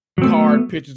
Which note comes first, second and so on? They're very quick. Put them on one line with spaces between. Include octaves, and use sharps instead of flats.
F#3 C4 A3 B3